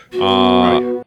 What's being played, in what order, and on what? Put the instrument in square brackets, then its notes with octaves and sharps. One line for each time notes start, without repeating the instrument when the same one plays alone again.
[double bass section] B3 [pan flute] F#4